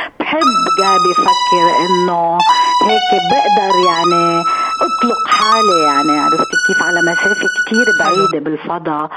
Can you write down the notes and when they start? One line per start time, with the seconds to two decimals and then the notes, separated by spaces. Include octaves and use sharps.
0.41 D#6
0.47 E6
0.78 E6
0.87 D#6
1.28 B5
2.40 A5
2.49 B5
2.89 F#5
3.30 G#5
3.70 B5
3.83 C#6
3.95 B5
4.04 D#6
4.11 E6
5.31 D#6
5.42 C#6
5.52 D#6
5.71 E6
6.53 F#6
7.74 F#6
8.05 D#6
8.14 E6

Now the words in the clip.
بحب جابي فكر إنه هيك بقدر يعني أطلق حالي يعني عرفت كيف؟ على مسافة كتير بعيدة بالفضاء.